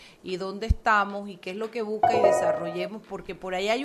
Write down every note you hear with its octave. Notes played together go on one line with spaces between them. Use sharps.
F#5
B4
D#5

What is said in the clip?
y dónde estamos y qué es lo que busca y desarrollemos, porque por ahí hay